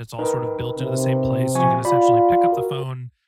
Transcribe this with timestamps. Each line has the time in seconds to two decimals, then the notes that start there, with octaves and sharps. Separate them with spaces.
0.19 D#4 A#4 B4
0.78 C3
1.55 F3 G#5 C#6
1.85 F4 D5 B5
2.51 F#4 A#4